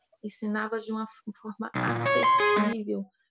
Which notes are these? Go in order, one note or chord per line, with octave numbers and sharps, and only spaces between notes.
B1
A#2
C#5
C6
G#4
G#3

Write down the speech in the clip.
ensinava de uma forma acessível